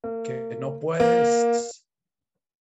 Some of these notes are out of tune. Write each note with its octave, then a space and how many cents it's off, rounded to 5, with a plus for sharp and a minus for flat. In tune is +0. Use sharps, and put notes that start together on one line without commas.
A#3 -40
A#3 +10